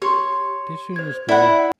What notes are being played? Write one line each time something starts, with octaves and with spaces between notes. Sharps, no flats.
G4 C#5 C6
C5 G#6
E4 D5 E5 F#5 B5